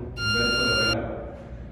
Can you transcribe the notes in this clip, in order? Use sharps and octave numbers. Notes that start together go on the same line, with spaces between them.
F6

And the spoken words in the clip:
Humberto Herrera.